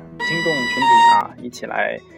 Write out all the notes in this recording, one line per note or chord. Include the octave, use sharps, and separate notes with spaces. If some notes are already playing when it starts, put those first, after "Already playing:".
B5
A#5